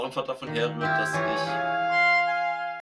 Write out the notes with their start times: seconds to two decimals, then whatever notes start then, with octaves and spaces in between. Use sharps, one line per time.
0.47 D#3 A#3
0.81 E4 F4 G4 E5 G5
1.14 E3 F3 E4 C#5 G#5
1.47 E4 G#4 F5
1.90 C6
2.27 G#5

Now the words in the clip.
auch einfach davon herrührt, dass ich,